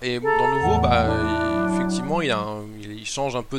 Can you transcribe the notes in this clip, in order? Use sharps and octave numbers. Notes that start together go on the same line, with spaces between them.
G#4 A4 A#5
E2 A2 F#5
D4 E4
F#3